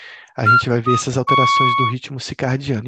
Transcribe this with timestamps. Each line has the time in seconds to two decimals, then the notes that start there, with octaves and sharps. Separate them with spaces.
0.46 F6
0.86 D#6
1.27 C#6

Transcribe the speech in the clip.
a gente vai ver essas alterações do ritmo circadiano.